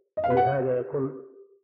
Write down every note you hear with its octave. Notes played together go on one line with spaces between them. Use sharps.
D#5
F5
B4
F#5